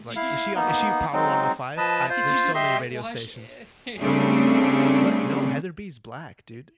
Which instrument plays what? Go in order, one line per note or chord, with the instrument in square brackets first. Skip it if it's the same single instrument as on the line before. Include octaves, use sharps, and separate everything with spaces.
[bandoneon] E4 F5
A#3 B3 D#4
F#3 G#3 C4 D#4
F3 B4 D#5 A5
F4 C5
G4 D#5 E5 C6
[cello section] C#3 G3 A3 C4 D4 G#4